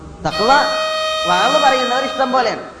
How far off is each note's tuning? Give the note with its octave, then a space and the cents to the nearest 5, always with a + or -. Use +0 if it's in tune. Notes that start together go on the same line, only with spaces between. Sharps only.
D#5 +15 D#6 -25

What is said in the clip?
തക്വ വാഴ പറയുന്നവർ ഇഷ്ടം പോലെയാണ്.